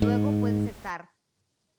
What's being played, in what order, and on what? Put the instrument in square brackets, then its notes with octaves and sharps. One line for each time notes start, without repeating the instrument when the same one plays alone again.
[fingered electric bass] G#2